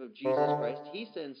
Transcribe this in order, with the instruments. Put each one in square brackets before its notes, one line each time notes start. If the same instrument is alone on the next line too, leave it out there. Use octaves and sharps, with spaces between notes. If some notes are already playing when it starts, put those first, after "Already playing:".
[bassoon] C3
D3
D3